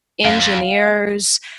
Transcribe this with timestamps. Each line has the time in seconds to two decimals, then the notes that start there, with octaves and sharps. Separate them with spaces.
0.25 F#2 F5
0.40 F2